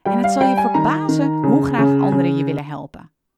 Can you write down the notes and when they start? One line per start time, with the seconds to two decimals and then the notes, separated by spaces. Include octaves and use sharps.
0.05 G3 G5
0.24 F5
0.41 G3 G5
0.57 G#5
0.74 D#3 A#5
1.09 D#3
1.43 C#3
1.78 C#3
2.12 C#3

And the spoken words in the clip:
En het zal je verbazen hoe graag anderen je willen helpen.